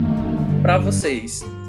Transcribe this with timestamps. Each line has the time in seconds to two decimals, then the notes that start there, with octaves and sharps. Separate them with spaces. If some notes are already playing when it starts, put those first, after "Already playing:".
Already playing: F#2 D#3 A3 A#3
0.28 G2 D3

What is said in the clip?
Para vocês,